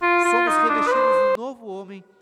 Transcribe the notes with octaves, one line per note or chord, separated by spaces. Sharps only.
F4
F4
D#4
D4
B4
C5